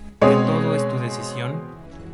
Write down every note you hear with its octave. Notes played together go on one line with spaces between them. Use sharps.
B2 G#3 C4 G#4 C#5